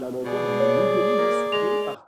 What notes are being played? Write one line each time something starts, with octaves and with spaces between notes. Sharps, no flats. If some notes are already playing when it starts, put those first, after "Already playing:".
B2 G#4 D5
C#5
A#3
G#3 F7